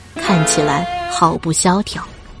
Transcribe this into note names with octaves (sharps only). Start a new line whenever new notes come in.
E4
C#3 E3 A3 F4